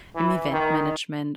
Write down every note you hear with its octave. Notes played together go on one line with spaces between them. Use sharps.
E3
D#3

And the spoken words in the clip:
im Eventmanagement.